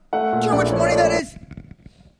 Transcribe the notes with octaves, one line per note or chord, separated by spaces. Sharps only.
A3 F#5
A#2
A#1 D5
F3 C#5
A3 D5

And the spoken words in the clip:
do you know how much money that is?